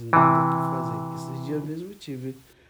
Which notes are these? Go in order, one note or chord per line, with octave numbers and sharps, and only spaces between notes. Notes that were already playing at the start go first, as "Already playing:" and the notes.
C3 E3